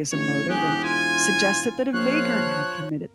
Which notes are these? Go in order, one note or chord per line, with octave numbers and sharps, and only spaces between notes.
A1 C#5
E1 G#2 G4 G#4 F#6
F4 G#5
A#1 F3 C#5 F5 F#6